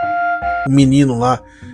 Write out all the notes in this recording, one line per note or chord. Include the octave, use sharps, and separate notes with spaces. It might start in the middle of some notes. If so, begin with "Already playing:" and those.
Already playing: F5
F5